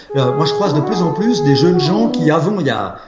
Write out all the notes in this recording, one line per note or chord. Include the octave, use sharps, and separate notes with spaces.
G#4
G#4
D4
E4
F#4
G#4
A4
G#4
G#4
F#4
E4
D4
B3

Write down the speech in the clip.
Moi je croise de plus en plus des jeunes gens qui avant il y a